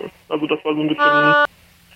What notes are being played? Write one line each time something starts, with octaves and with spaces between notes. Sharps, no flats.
D4
D4
D4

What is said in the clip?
Also das war so ein bisschen